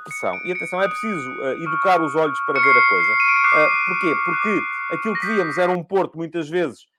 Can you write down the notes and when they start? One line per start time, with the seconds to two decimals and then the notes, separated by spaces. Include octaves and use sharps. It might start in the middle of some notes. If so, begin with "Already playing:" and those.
Already playing: D#6 F#6
0.11 C#7
0.33 D7
0.45 D7
0.55 C#7
0.78 D#6 F#6
1.66 C#6 F6
2.56 C#6 F6 C#7
2.63 C7
2.72 C#7
3.00 C7
3.20 D#7
3.28 D7
3.36 C#7
3.44 D6 F#6 C7
4.33 D6 F#6
5.15 A#6
5.22 D#6 G6 B6
5.57 B6